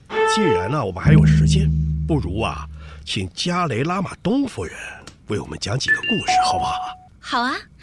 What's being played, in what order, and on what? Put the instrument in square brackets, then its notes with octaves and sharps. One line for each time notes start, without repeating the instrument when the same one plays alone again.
[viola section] A4
[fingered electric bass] D2 D#3 E3 G#3
[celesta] A6
F7
F#5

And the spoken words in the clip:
既然呢，我们还有时间，不如啊，请加雷拉玛东夫人为我们讲几个故事，好不好？好啊，